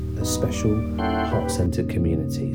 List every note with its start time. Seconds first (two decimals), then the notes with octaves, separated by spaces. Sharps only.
0.21 B3 D#4
0.54 D5
0.98 C#4 E4 A4 F#5 G5 C6
1.32 G4 B4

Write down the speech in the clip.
a, special heart centered community.